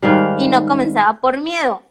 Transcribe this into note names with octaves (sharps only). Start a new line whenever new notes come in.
G#2 D#3 G3 F5